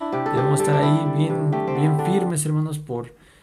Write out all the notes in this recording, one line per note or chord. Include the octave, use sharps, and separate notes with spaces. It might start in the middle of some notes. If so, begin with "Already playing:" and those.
Already playing: D4 E4
C3 G4
A4
C3 G4
G3 A4
D4
G3 E4
G3
C3
A3 G4
C4
D3
E4
D3 D4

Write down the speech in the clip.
Debemos estar ahí bien, bien firmes, hermanos, por